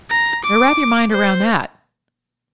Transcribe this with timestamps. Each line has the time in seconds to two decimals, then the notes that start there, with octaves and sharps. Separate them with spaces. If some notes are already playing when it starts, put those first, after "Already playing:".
0.11 A#5
0.44 D6
1.11 C5